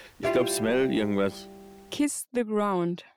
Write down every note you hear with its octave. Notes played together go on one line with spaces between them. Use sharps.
G3 E4 F4